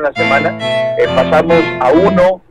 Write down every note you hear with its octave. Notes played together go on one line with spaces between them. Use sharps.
A2 E3 A3 F5
B2 A3 E5
F2 C3 F3 A3 D5
E2 B2 A3 F4
F2 E4